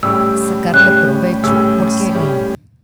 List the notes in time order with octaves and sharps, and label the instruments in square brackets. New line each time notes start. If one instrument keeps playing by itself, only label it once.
[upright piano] A2 G3 C#4 G4 [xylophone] E6
[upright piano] A2 G3 C#4 G4 [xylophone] F#6
[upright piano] A2 G3 C#4 G4 [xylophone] E6
[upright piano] A2 G3 C#4 G4